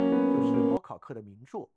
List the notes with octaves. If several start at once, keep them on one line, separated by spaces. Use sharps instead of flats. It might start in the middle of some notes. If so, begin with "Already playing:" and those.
Already playing: F#3 A#3 C#4
F#3 B3
A#2
A#3
A#2